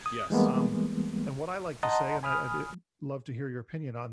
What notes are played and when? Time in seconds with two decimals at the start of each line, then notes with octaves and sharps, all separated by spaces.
0.06 D#6
0.30 E3 G3 G#3 A#3 B3
1.83 D#5 F#5 A5 A#5 C6
2.23 G#5 B5 D#6 F6